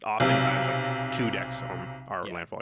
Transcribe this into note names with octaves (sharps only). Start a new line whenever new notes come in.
B1 C3